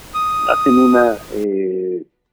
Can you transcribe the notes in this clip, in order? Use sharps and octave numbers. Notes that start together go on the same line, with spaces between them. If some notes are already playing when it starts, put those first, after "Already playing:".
D#6